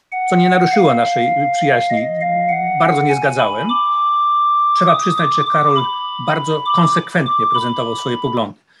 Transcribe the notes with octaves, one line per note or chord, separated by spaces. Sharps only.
F#5
F5
D#5
F5
F#5
G#5
B5
D6
D#6
D6
D6
B5
D6
D6
B5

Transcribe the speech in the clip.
co nie naruszyło naszej przyjaźni, bardzo nie zgadzałem. Trzeba przyznać, że Karol bardzo konsekwentnie prezentował swoje poglądy.